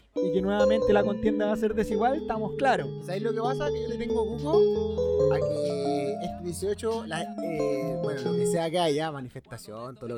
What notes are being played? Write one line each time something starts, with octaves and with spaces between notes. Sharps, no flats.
D4 B4
C2
C2 C5
B2 B4
A3
D4
A3
D2
G#3 A4
B3 G#4
D3
G#3
D3 G#4
D3
B3
D3 G#4
D2 A4
A3
D2 A4
D3
G#3 G#4
E2 A4
E2 B4
D3 C5
A2 D5
D5
F3
E5
D4 F5
G#3
F2
F2
F2
A3
G#3 F5
D4 E5
D4 C5
E3
C3 G#4
F3 G#4